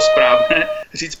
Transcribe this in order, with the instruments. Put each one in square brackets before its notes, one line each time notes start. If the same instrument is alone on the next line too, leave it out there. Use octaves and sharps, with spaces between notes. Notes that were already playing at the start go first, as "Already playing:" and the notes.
Already playing: [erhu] D#5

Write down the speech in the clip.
správné říct,